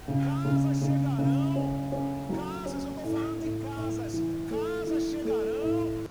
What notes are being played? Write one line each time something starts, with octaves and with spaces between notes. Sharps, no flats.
C#3
C#3
C#3
C#3
C#4
C#4
F#3
C#4
A2
A2
A2
E3
A3
E4
A3
A2